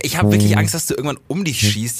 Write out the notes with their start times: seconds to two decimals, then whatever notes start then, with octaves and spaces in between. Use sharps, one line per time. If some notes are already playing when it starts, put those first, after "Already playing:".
0.21 G#2
1.62 G#2